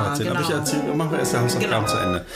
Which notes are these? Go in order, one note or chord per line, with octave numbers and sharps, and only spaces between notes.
G#2
D#3 A3 C4 C#4 A4 F#5
C3 D#3 E3 F#3 G3 F#4 B4
B1 E2 C#3 C5 D#5 G5 D#6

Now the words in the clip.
Ah, erzählen. Aber ich genau. erzähle, machen wir erst die Hausaufgaben Genau. zu Ende.